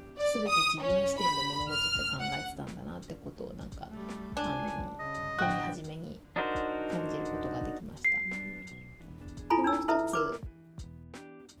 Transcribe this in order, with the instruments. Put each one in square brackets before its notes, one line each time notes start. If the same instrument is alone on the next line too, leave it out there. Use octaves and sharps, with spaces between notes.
[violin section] D5
D#6
C#4
B5
F6
F#5
[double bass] G3 A3
[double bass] C#2 [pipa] D4 [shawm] G#5
[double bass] C#3 [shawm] D#5
[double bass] A1 D3 [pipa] F#4 [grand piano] G5 F#6
[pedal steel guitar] D4 D#4 F#4 A#4 C5
[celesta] C7
[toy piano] E4 F4 A4 G#5 A#5 B5
D4 D#4 E6
E4 A4 B4 E5 A#5
A#4 B4 D6